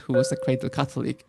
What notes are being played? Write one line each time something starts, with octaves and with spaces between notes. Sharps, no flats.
C5